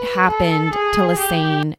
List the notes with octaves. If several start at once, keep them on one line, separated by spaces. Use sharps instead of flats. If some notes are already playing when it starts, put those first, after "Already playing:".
Already playing: B4
A4
G#4
G4